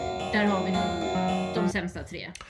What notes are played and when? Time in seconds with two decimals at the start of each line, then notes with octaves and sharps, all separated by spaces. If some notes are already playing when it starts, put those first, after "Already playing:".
Already playing: F#2 A#3
0.20 D#3
0.34 G#3
0.47 F#2
0.74 G#3 A#3
1.01 F#2
1.15 F#3
1.29 D#3
1.56 F3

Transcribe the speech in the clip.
Där har vi nog de sämsta tre.